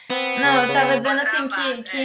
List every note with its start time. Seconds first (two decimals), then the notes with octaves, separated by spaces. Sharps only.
0.10 B3 C4
0.44 C#3
0.68 C#3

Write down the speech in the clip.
Não, eu tava dizendo assim que, que é.